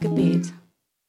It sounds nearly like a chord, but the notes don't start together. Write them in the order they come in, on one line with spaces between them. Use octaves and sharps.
E3 G#4 D#4 C4 F3